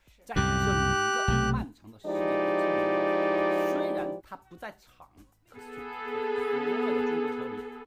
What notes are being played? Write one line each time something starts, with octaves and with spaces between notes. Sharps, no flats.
C2 F#2 A2 G4 F#6
B1 C3 A3
F3 G#3 D#4 E4 G4 D5
B3 G#4 A4